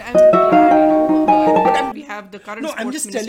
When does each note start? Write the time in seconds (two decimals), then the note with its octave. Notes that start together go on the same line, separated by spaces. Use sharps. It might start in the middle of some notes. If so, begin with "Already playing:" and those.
0.14 F#4 D#5
0.33 F#4 E5
0.52 D#4 F5
0.71 D#4 G5
0.90 F#4
1.09 D#4
1.28 D#4 G#5
1.47 A#4
1.56 A5
1.65 G4